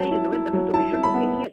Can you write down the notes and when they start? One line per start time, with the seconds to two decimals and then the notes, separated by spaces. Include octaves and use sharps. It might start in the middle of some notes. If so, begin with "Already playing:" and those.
Already playing: F#3 C#4 A5
0.11 E4
0.33 E4
0.53 F#3
0.73 E4 A5
0.93 E4
1.03 B5
1.14 B3